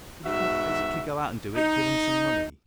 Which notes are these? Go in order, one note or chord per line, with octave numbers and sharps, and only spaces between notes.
G#2 B2 F#4 E5
D#4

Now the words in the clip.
If you can't physically go out and do it, give them some money.